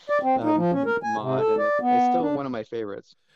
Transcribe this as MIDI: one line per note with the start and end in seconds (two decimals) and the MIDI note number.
0.10 0.18 74
0.23 0.36 60
0.43 0.56 63
0.56 0.71 53
0.73 0.83 61
0.86 0.96 70
1.03 1.16 80
1.21 1.38 48
1.38 1.55 69
1.58 1.78 74
1.81 2.19 59
2.21 2.35 62